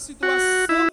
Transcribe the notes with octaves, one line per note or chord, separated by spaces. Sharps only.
F#4
E4